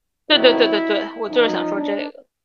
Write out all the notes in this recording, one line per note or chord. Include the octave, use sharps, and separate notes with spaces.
F2 C3 D#3 F#3 E4
F#2 C#3 F3 D#4
D4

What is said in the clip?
对对对对对，我就是想说嗯这个，